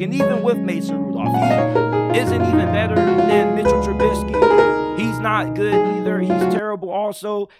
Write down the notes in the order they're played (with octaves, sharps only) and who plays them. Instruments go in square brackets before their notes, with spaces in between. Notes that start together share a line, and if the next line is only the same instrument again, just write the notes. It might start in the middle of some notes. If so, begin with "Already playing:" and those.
Already playing: [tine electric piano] D#3 F#3
[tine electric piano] G#3 [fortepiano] C#5
[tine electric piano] C#4
C#4
[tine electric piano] A#2 [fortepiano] G#5
[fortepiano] F#5
F5
D#5
[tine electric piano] D#4 [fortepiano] C#5
[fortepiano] A#4
[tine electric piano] D#4 [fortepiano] G#4
[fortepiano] F4
[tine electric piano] F#2 [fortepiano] F#4
[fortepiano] F4
D#4
[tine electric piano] F3 [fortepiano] F4
[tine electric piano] G#3 [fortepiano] F4
[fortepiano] F#4
F4
[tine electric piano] G#3 [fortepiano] G#4
[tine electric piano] C#2 [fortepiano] B4
[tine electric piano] G#3 [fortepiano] B4
[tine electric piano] D#4 [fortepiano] B4
[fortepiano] A#4
G#4
A#4
[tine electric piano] D#4
B2
D#4
[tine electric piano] F#3 [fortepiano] G#4
[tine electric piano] F#3
[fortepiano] F4
F#4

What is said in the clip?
And even with Mason Rudolph, he isn't even better than Mitchell Trubisky. He's not good neither. He's terrible also.